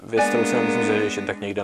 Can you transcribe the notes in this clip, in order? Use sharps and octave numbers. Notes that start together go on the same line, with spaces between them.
G#3 A#3 B3 D4 D5 G#5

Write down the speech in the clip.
věc, kterou si nemyslím, že je jen tak někde